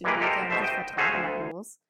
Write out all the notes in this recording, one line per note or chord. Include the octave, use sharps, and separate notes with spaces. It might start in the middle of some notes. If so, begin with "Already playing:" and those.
E3 G3 G#3 A#3 A#4 B4
D#4 G4 A4 A#4 C5
G#2 B2 C5 E5 A5
D#5 G5
F#4 G#4 A4 C5 E5 F5
D2